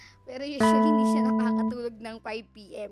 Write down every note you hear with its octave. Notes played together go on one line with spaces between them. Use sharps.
A3 B5